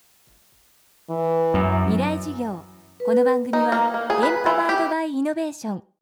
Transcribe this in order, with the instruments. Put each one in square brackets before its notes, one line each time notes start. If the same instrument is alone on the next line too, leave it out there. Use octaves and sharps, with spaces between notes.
[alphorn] E3
[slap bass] F#2
[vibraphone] B4
[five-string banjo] D#4
A#3
A#3
G#4
B4
E3
G4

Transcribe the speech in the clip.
未来授業この番組はエンパワードバイイノベーション